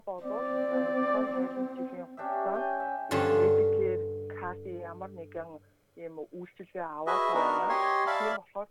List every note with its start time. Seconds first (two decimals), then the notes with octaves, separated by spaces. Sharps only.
0.23 C4 D5
2.17 C#4 D4 G4 E5
2.54 C#5 G5 G#5
2.80 E5
3.11 G2 D3 C#4 F4 A4 A5
7.07 F#4 G#4 B4 D#5 E5
7.34 B3 D4 D#4 F#4 A#4
7.69 G4 C#5 D#5 G#5 C6
8.07 D5 E5 F5 A5 B5